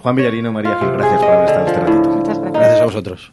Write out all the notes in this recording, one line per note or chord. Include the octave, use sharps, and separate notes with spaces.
C#5
F4
C3
G#4
D#5
D3
F3
A2
D#4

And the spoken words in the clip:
Juan Villarino, María Gil, gracias por haber estado este ratito. Muchas gracias. Gracias a vosotros.